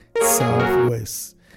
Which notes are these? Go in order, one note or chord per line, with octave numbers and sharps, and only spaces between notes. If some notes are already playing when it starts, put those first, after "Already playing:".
A#4
A#3 G#4 C#5
G#4
F#2
F#4 A#4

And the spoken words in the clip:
Southwest